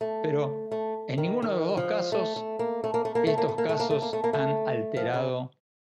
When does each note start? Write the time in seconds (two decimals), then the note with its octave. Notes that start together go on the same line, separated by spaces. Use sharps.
0.01 A3
0.72 A3
1.18 D#3
1.42 D#3
1.77 F3
2.12 A3
2.36 A3
2.59 A#3
2.84 A3
2.94 A#3
3.05 A3
3.15 A#3
3.27 A3
3.38 A#3
3.49 A3
3.58 A#3
3.69 A3
3.80 A#3
3.90 A3
4.02 A#3
4.13 A3
4.24 A#3
4.33 A3
4.97 F3
5.14 C#3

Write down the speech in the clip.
pero en ninguno de los dos casos, estos casos han alterado